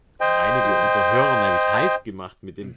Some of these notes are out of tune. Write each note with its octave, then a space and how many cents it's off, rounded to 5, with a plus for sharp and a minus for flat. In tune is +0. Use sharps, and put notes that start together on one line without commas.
C5 -10 D#5 +0 G5 +25